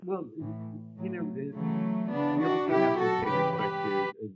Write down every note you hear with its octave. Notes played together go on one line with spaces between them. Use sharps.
A2 E3
A2 F#3
C#3 E3 F#3 A3
C#3 E3 B3 D4
D4 F#4
B2 F#3 E4 G4
F#4 A4
C#3 E3 G4 B4
G4 B4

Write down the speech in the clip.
Well, you know, you also have to pay respect to